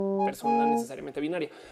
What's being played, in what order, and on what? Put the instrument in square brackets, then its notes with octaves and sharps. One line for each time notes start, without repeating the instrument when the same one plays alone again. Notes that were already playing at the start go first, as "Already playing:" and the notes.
Already playing: [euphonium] G3
[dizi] G#5
[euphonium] A#3 [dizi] G#5